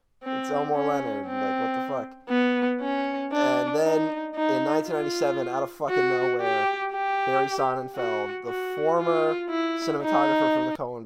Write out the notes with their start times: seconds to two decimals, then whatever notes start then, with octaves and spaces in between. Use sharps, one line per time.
0.24 C4
0.75 C#4
1.27 C4
2.29 B3
2.81 C#4
3.32 D4
3.84 D#4
4.35 D#4
4.86 F4
5.90 F#4
6.41 G4
6.92 G4
7.95 F#4
8.47 F#4
8.98 F4
9.50 E4
10.02 D#4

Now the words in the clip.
It's Elmore Leonard. Like, what the fuck? And then in 1997, out of fucking nowhere, Barry Sonnenfeld, the former cinematographer for the Coen